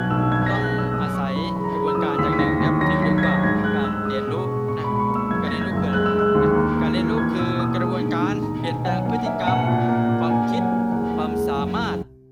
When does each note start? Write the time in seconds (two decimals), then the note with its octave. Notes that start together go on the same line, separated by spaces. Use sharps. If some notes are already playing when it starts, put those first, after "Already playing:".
Already playing: B1 B2 F#6 G#6
0.10 B1 E6
0.32 F#2 G#6
0.42 G#6
0.46 A#6
0.52 C#3
0.63 F#6
0.73 F#2
0.78 E6
0.94 F#2 D#6
1.14 F#2 C#6
1.36 E3 B5
1.56 C#3 B5
1.64 A#5
1.73 C#3 B5
1.87 E6
1.95 D#6
1.98 E3
2.03 E6
2.18 D#2 B6
2.32 B6
2.39 D#2 A#6
2.60 D#2
2.81 F#3 A#6
3.02 B1 B6
3.18 G#6
3.23 F#3 A#6
3.43 G#2 G#6
3.64 G#3 F#6
3.84 G#3 E6
4.05 G#3 D#6
4.27 B2
4.37 C#6
4.47 G#3
4.68 B2 C#6
4.84 B5
4.89 C#2
4.95 B5
4.99 C#6
5.10 A#3
5.15 E6
5.30 F#1 G#6
5.47 F#1 A#6
5.61 G#6
5.72 F#1
5.77 E6
5.93 G#3 F#6
6.06 E6
6.14 G#3 F#6
6.35 D#2
6.55 A#3
6.76 A#3
6.97 E3
7.18 A#3 G#6
7.39 B2 E6
7.59 A#3 D#6
7.80 G#3
8.01 D#3
8.21 D#3
8.42 B2 A#5
8.63 B2 G#5
8.84 F#3 F#5
9.05 A#3 G#5
9.26 A#3 E5
9.47 B2 F#5
9.67 A#2
9.89 A#3
10.09 A#2
10.30 A#3 G#5
10.51 F#3
10.61 F#5
10.72 A#3
10.92 E2 F#5
11.13 G#3
11.34 C#3
11.55 F#1
11.75 E2